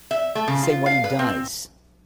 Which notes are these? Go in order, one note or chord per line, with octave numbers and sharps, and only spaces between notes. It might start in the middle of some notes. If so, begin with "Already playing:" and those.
E5
A3
C#3
F4
F5
B4
C4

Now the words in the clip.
to say what he does,